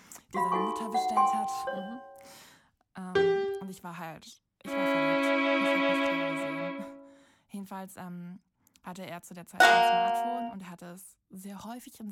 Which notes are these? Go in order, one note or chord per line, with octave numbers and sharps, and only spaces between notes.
F#4 G4 F5 B5
D#4 F#4 A4 G#5 C#6
F#5
G5 G#5 C6
C#5
G4
C#4 E4
G#3 A#3 F#4 F#5